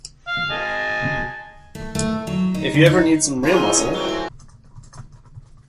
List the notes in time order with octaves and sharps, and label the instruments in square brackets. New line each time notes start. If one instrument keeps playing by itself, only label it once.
[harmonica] F5
D#5 G#5 A5
[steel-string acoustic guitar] A3
A3
F#3
D#4
D3
D#4
[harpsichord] F3 G#4 [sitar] F#3 A#3 F4 [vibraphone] F5
[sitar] D#4 [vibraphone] E4 C#5
[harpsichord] C#2 D#6 [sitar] C#5 D#5 [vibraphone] F5
[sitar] F#3 A3 C4 [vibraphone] E4 F#4
[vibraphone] G#5